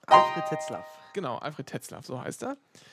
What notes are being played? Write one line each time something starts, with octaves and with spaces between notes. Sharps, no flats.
D#5 G5 A#5 C6